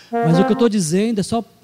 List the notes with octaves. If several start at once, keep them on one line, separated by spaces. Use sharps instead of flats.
A#3
C4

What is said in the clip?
Mas o que eu estou dizendo é só